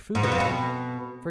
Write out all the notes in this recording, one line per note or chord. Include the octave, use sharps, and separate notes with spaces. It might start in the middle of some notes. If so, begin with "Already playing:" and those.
G#2
B2
F2
B2